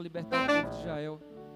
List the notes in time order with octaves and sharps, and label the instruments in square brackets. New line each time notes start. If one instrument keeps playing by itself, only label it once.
[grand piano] A2
[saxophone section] C4
[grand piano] A#1
[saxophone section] D4
[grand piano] A#1